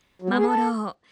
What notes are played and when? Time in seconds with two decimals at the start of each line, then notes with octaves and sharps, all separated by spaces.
0.22 F#3
0.30 B3
0.38 G#4
0.46 A4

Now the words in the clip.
守ろう。